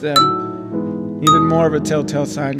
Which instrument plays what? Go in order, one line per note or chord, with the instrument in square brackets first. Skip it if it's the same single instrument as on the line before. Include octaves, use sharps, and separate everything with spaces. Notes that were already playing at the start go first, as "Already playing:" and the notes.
[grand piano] A2 F#3 A3 D#4 F#4 [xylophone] E6
[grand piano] G#2 E3 G#3 B3
[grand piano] E2 B2 G#3 [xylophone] D#6
[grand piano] G#2 D#3 F#3